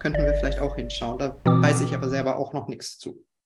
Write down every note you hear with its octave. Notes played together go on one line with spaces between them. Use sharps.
G1 D5
B2 E3 C4 D6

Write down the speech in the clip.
Könnten wir vielleicht auch hinschauen. Da weiß ich aber selber auch noch nichts zu.